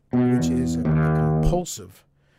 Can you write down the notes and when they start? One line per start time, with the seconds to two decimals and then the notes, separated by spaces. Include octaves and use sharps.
0.13 B2
0.38 E2
0.85 D#2